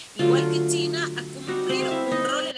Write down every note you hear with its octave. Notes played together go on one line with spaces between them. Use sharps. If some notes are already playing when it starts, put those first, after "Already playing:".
D3 F#3 A3 F4
G3 C4 D#4 F#4
C4 C5
F5
E4 E5
D#4 D#5